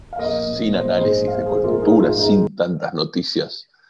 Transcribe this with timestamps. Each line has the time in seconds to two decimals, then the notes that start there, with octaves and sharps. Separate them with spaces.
0.13 F5
0.18 A#1 A#4 D#5
0.46 A#1
0.73 A#1 C5
0.86 D#5
0.97 G#2 G#4 C5
1.28 G#2 C5 F5
1.46 G#4 C5
1.55 A#1
1.64 F4 A#4
1.82 A#1 D#4 G#4
2.00 F4
2.10 G#2
2.18 D#4 G#4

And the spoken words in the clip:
sin análisis de coyuntura, sin tantas noticias